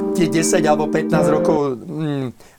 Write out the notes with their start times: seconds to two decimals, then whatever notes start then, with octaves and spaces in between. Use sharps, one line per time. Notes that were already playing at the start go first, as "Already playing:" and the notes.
Already playing: G3 A3 D#4 G4
0.37 A3 D#4 G4
1.13 F3 A3 D#4 G4